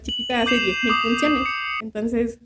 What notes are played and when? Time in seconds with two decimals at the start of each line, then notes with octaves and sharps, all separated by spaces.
0.09 F#7
0.30 D#7
0.46 D6 G6 C7 E7 F7
0.89 D6 D#6
1.46 C#7